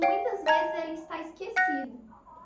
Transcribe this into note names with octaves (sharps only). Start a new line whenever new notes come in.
C#5 F5 G5 D7
D#5 A5 A#5 G#6
F#5 F#6 A#6